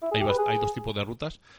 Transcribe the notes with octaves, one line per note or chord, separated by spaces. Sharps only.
E4
G#4
G4
B4
G#4